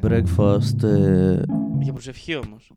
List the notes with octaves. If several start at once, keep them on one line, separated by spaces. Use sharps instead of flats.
F2 G#2 E3 F#3
F2
A2 C#3 G#3 A#3
B2 D3 F#3
E3 A3 C#4
C#3